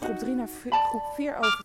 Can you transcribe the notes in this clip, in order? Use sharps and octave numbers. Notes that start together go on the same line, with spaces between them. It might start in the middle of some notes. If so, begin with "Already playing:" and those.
D#4 F#4
D5 A5 B5
D6 F6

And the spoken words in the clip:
groep 3 naar groep 4 over